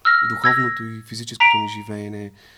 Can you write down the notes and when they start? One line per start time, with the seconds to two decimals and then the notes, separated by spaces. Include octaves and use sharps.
0.05 E6 F6 A#6
0.44 E6 G#6 A#6
1.40 A#5 B6 D7 F7